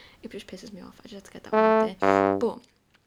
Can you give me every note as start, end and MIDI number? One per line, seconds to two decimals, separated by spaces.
1.53 1.84 57
2.02 2.36 43